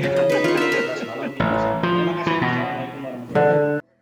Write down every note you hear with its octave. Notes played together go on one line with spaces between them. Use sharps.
C#3
D#5
D#4 B4
F4 C#6
A#4 E5
A#4
A1
F3
E3
B2
D3